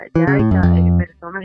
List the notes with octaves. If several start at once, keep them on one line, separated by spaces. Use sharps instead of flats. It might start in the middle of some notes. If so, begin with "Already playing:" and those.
E3
C#3
A2
F#2
F2